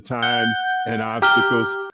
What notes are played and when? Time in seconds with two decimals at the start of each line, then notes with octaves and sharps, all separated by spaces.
0.22 F#5 G6
1.22 G4 A#5 F6 G7